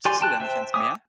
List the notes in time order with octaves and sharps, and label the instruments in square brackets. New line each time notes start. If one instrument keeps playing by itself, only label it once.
[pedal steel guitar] G4 D5 G#5 C6
G5 A5 F#6
C5 E5 G5
C#5 E5 G#5 D6 D#6